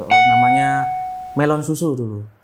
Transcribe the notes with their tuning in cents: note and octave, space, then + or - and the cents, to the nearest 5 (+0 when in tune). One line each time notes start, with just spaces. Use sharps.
F#5 +5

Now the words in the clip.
namanya melon susu dulu.